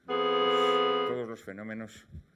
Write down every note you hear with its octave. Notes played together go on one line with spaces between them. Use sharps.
F2 B3 G#4